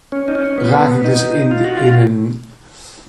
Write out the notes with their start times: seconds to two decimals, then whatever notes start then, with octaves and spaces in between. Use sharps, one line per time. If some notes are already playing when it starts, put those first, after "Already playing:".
0.12 C#4
0.28 D#4
0.35 C#4
0.58 B3
0.81 B3
1.04 D#4
1.51 F4
1.64 F#4
1.77 F4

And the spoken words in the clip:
raak ik dus in, in een